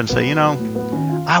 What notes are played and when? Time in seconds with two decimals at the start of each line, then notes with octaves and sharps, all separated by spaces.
0.09 F#3 B3
0.26 F#3
0.42 F#3
0.59 A2
0.75 F#3 B3
0.92 D#3 C#4
1.09 F4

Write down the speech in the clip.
and say, you know, I